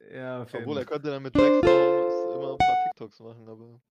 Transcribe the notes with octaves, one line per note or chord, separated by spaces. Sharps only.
D4 C5
F4 A4 C5
F#5